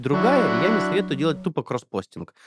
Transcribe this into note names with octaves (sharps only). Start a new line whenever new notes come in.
F#3 D4 E4 F#4